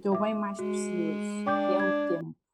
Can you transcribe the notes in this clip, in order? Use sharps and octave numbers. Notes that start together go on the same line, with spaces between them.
E5 D6
G#3 F#4
D4 G5 D6 G6
G#6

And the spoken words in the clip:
teu bem mais precioso, que é o tempo,